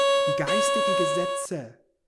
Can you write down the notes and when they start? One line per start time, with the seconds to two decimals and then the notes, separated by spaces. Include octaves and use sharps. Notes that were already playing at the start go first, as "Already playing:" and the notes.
Already playing: C#5
0.47 C#5